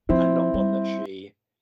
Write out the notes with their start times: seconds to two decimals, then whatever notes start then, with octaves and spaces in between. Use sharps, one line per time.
0.09 F3 C4 E4
0.54 G3